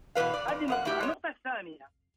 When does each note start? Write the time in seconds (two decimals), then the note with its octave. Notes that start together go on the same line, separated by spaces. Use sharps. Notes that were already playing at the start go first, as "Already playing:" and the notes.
0.15 B2 E3 G3 B4 F5
0.34 D5
0.48 F2
0.68 F#2 A#3 F#5
0.85 A3 E4 F#4 G4
1.00 G#3 C#5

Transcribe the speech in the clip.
هذه نقطة، النقطة الثانية